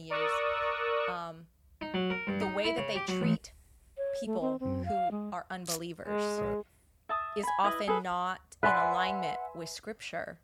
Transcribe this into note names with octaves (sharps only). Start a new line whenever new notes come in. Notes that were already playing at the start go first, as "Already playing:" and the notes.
A#4 D5 C#6 D#6 E6 F#6
D#4
F#3
A#4
G2
D#4
E4
C#3
G4
F#3
A1
C#5
A3
C4
C4
F5
G#3
G#3
E5 A5 D#6
G#5 B5
E4 B4 D#5 E5
G#4 A4 B4
B4 D5 E5 F#5 G#5 C6